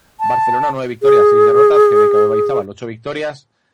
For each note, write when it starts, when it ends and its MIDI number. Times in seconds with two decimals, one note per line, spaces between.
0.20 0.70 81
1.02 2.59 68